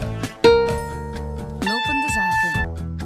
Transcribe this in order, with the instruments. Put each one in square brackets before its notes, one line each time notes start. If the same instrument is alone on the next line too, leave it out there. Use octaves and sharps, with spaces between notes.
[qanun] A#4
[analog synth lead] A5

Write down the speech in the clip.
Lopende Zaken.